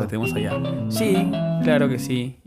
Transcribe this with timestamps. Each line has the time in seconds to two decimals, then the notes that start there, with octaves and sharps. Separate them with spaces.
0.23 E2 G4
0.36 G#4
0.51 C3 E3 C#5
0.65 D5
0.78 A2
0.96 E5
1.06 F3 G#3 C#4
1.14 F5
1.33 E3 E5
1.60 G#3 B3
1.88 C#3